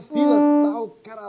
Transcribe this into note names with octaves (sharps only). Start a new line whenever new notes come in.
D4